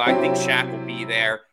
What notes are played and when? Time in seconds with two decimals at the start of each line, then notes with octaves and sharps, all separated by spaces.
0.06 C3 F#3 C4 E4 G4